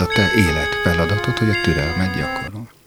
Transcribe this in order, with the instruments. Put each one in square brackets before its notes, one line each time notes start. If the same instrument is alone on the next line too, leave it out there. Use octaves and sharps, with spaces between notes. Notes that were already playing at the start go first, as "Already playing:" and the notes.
Already playing: [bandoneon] A4
[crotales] G#6 C#7 F#7
[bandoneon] G#4
F4
[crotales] G#6 C7 F7
[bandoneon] B3
B3
C4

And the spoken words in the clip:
a te élet feladatod, hogy a türelmet gyakorol.